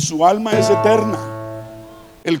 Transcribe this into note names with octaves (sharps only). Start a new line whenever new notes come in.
A2 A3